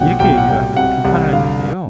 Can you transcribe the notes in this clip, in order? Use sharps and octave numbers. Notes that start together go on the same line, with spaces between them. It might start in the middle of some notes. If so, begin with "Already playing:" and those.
Already playing: B1 A#2 F#5 G5
B1 G5
F#5
C2 G5
C3 F#5
C2 F#5
D3 F5